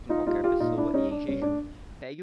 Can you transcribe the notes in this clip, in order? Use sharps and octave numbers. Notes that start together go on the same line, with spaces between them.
D#4 F4
G3 D#4 F4
F4 G4
A#2 D#4 F4
D4 E4
G3 C#4 D#4
D4
G2 C#4
D4